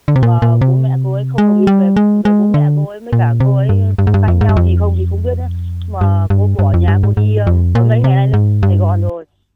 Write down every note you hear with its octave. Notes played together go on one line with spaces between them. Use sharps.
D3
C3
A#2
A#2
C3
G#3
G3
G#3
G#3
D3
A#2
C3
G2
G2
G#2
G2
F2
G#2
G2
F2
G2
G2
G2
F2
G2
G#2
G#2
F2
A#2
C3
G#2
G2